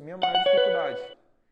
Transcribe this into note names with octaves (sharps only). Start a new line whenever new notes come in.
F#5
F#5
C#5
B4